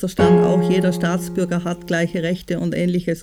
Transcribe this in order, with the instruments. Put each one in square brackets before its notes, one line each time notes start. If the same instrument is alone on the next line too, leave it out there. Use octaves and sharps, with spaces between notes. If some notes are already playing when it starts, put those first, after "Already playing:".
[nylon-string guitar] F3 G#4 C#5